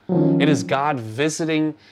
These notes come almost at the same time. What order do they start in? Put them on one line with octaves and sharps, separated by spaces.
F#3 F3 D#3 C#4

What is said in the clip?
It is God visiting